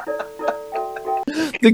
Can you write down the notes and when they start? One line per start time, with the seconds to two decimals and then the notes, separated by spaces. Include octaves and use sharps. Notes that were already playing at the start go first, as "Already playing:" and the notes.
0.07 E4 A4 D5
0.39 E4 A4 D5
0.72 F#4 A4 E5 G5
1.05 F#4 A4 E5 G5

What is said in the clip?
The